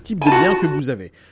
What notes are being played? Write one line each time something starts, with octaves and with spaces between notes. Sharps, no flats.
G#5
A5
F#4